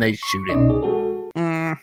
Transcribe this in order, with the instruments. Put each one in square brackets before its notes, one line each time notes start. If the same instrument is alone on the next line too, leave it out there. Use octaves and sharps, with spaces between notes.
[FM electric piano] C#6
C2 B2 C#4 D#4 D5 D#5
G#4
G#3 F#4 A4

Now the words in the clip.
they shoot him. Mhm.